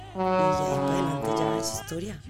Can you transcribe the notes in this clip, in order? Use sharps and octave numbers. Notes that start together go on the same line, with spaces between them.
F#3
C#3
A2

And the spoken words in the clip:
Y ya ahí para adelante ya es historia.